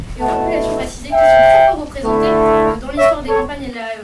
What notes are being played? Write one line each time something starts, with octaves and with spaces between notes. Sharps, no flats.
B2 A3 E4 F#5 A5
E5 G5
D3 A3 E4
C#5 E5
A4 C#5